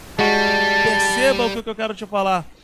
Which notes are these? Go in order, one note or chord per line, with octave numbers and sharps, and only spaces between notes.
G3 G#3 F#4 A5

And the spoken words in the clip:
perceba o que eu quero te falar.